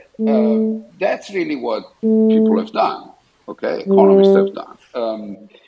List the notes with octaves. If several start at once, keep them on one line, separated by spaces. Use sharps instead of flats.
A3
A3
G3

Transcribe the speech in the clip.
um, that's really what people have done. Okay, economists have done. Um,